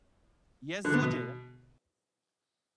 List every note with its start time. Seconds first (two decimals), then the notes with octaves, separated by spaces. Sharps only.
0.85 D3
0.94 B3
1.02 B2